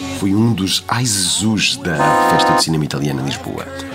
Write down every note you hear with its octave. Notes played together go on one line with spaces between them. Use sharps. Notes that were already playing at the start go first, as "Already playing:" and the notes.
B3 C4 D#4 F4